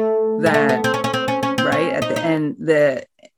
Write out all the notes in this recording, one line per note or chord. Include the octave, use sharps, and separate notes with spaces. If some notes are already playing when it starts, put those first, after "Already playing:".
Already playing: A3
G#3
A3
B3
C4
C#4
C#4
C4
C#4
C#4
C4
C#4
D#4
D#4